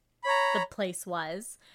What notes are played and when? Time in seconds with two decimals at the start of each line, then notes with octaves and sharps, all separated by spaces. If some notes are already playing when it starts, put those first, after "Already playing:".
0.24 B5
0.26 C#5
0.29 A#5